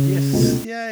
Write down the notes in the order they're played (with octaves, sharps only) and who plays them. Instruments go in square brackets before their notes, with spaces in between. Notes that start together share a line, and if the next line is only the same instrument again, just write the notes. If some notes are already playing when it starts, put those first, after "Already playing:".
Already playing: [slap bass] C#3
[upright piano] C#2 B2 A3